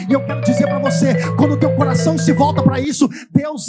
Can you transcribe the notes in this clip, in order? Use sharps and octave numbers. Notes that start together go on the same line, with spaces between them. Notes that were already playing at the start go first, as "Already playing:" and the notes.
Already playing: F#3
A#2 C#5
A#2 D#5
D5
F#3
C#5
F#3 D5
E3 C#5
E3
B4
A2
A2 B4
E3 C5
E3 A#4
B4
E3 A#4
E3
B4
G2
G2 C5